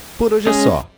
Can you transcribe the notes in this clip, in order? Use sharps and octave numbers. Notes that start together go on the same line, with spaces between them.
G#3 C#4 G#4 D#5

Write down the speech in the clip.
Por hoje é só.